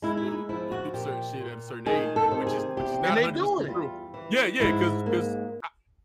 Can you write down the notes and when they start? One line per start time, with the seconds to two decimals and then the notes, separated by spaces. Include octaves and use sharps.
0.02 G#3 E4
0.17 E4
0.26 D#4
0.49 F3 E4
0.72 F#4
0.94 A#2 G4
1.40 A#2
1.86 D#3 G#4
2.16 A4
2.31 C3
2.47 G#4
2.77 E2 G4
3.23 E2
3.68 G3 F4
4.14 E3
4.60 G#2 E4
5.06 A#3